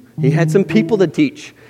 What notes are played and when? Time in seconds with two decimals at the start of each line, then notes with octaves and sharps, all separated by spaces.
0.18 D#3
0.70 E4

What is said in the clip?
he had some people to teach,